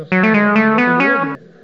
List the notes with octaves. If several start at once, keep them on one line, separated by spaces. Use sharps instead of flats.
F#3
A3
G#3
A3
B3
C#4